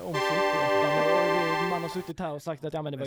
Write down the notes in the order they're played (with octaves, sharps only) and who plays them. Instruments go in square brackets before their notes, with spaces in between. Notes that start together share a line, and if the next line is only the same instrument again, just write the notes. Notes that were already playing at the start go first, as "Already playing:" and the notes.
[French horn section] D4 B4 D5 [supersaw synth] G4 A5 C6